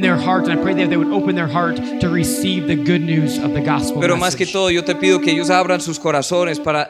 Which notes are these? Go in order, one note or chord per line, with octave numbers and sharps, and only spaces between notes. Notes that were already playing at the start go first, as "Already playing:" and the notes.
Already playing: B3 D4
B3 E4
D4
B3
D4
B3
D4
D4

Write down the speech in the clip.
their heart, and I pray that they would open their heart to receive the good news of the gospel. Pero más que message. todo, yo te pido que ellos abran sus corazones para